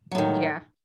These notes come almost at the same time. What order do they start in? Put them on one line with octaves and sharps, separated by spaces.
F#3 A2 D#3